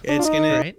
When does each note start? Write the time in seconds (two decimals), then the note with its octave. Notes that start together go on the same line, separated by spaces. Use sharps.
0.09 D4
0.19 F4
0.25 D#4